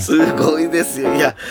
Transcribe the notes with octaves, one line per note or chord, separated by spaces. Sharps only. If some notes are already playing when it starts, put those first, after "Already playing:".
G#3 C#4 F4 A4
G#3 C#4 F4 A4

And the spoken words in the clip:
すごいですよ。いや